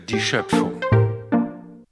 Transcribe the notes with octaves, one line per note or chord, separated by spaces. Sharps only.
A2 G4
G4
F3 A#3 D4 A4
C5
A2 G4 A#4
F3 A#3 D4